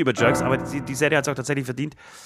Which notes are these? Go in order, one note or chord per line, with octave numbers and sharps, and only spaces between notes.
A#1 E2 C3 E3 D4 E5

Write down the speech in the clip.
über Jerks, aber die, die Serie hat es auch tatsächlich verdient.